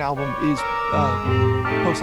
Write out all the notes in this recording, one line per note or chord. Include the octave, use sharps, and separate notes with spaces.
B4 C#5 D5 G5
A#4 A#5 D6 E6
F#2 G#3
F2 A2 C4 G4
A3 D#4 G4 A5 D6 F6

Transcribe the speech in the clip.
album is uh post